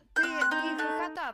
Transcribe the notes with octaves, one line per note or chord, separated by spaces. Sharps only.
G6
C4 F#6
F#6
D#4 G6
A3 F#6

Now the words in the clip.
ты, ты хохотал,